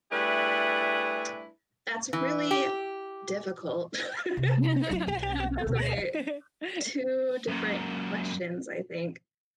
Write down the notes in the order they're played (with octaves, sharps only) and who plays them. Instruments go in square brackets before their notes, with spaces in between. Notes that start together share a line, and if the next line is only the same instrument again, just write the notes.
[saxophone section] G3 A3 D4 E4 G#4 B4
[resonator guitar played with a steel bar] E3
G4
[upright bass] C3
F#3 A3
B1
D2 B2
F3
[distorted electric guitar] F#2 A#2